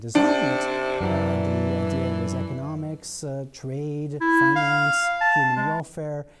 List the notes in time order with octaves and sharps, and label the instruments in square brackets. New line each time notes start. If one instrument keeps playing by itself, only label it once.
[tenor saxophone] C3 [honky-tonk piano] D4
[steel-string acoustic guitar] F#2 [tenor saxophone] E3
[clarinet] E4
F5
A5
G#3